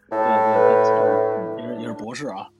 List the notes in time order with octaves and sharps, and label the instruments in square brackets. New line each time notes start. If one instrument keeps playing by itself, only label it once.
[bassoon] A2 [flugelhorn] A4
[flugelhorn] B4
D4